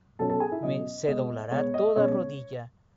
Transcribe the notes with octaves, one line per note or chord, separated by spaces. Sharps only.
B2 F#3 C#4 A4 A5
A4 A5
G#4 G#5
E4 E5
B2 F#3 C#4 D#5
B2 G#3 B3 D#5
B2 G#3 B3 C#5
D#5
B2 G#3 C#4 C#5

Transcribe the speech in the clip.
me se doblará toda rodilla